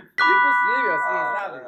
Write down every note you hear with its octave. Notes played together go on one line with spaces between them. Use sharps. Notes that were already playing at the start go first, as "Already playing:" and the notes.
B5 D6 F#6 B6